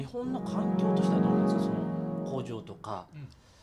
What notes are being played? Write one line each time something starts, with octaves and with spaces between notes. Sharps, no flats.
C#3 E3 F#3 G#3 A#3